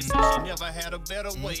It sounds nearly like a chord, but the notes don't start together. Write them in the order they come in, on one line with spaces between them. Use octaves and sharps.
C#5 C#4 A4 D#5